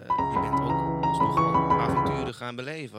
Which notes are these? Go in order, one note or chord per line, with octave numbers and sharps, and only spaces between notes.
B5
C#2 A#5
C#2 B5
C#3 B5
E3 A#5
E3
E3 A#5
C#2 B5
E3 C#6
C#2 B5
C#2 B5
C#2
B5
C#2